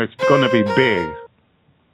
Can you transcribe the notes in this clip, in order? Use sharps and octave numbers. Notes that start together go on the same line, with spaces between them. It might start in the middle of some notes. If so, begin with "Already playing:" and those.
C5
A#4